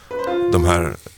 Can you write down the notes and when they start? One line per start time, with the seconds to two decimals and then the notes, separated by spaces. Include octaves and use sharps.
0.11 B4
0.19 C5
0.27 F4